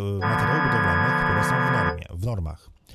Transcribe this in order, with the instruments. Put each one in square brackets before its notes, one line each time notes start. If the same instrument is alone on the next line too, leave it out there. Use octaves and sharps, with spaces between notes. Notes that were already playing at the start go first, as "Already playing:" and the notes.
[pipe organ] D3 F3 B3 G#6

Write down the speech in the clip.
materiałów budowlanych, które są w normie, w normach.